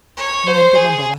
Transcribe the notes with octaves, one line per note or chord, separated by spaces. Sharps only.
C#5
C5
G#4